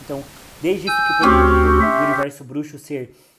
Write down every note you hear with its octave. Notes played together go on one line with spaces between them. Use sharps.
G#5 E6 G6
D2 C4 C#4 F#4 G4
E5